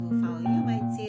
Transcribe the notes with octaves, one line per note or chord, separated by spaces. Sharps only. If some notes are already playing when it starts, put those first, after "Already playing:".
Already playing: A#2
A#3
A#3
A#2 G5
A#2
A#2